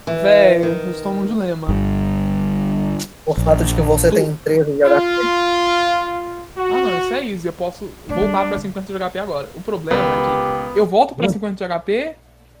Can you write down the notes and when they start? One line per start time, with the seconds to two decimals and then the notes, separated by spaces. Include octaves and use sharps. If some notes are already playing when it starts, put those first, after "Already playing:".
0.07 E3
0.63 D#3
1.69 G1 G2
3.38 A#1
4.84 F4
6.57 F#4
8.09 D#3 A3 D4
8.22 G3
8.56 D3
9.91 C#2 B3 G4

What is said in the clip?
Véi, eu estou num dilema. Por fato de que você Tu- tem 13 de HP. Ah não, isso é easy, eu posso voltar pra 50 de HP agora. O problema é que eu volto pra 50 de HP